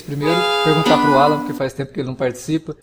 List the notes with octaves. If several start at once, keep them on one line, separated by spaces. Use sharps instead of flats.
G#4 B4 F5
B3 D4 B4 B5